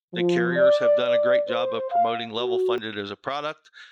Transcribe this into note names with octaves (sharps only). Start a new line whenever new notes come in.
F3
D5
D5
C5
F5
F#4